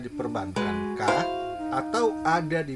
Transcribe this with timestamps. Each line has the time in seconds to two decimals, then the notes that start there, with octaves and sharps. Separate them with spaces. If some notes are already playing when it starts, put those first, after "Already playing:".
0.10 D4
0.56 G#3 F#4 B4
1.08 G#3 E4 C5 F5
1.58 D#4